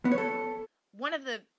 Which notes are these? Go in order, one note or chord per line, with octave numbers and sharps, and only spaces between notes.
B3
C#5
A4